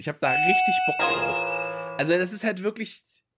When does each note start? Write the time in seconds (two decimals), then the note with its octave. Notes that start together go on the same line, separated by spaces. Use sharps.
0.25 F#5 E7
0.99 A2 E3 F4 G#4 A#4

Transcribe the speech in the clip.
Ich habe da richtig Bock drauf. Also das ist halt wirklich